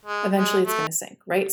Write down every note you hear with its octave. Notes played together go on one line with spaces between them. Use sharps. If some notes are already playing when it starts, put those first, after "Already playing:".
G#3
G#3
A3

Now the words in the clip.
eventually it's going to sink, right?